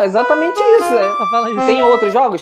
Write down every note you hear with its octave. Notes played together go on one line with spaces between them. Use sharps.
B4
G#4
F4
D6
C4
E5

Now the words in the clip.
é exatamente isso. é. Só fala isso. Tem outros jogos?